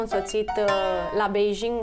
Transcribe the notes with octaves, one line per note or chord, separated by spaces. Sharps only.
G4 E5 F#5
F7
F#5 A#5
D#4 C6 A6